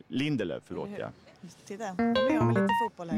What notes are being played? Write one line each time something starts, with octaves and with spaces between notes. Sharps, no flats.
A#3
C5
D#4
A#2
G3
A#5